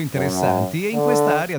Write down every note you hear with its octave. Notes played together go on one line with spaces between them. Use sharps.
F#2
D3